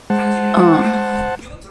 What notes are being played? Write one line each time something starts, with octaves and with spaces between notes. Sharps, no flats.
G#3 C5 F#5 A5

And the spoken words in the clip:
嗯，